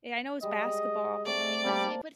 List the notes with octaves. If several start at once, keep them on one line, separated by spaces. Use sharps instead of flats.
G3 G#3 D#5
A3 C4 D5
G3 A#3 C5 A5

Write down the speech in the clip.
Eh, I know it's basketball, but like but see, but